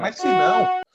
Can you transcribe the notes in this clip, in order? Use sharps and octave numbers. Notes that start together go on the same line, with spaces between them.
F#4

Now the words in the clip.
Mas se não,